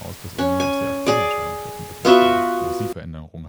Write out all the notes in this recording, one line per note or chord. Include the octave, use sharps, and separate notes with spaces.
C#4
G#5
G#4 D5
B3 F4 F#4 E5